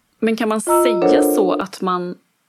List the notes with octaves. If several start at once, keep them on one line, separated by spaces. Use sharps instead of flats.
F4 D#5 A#5 E6
D4 A4 A#4 C5 C#5 F#5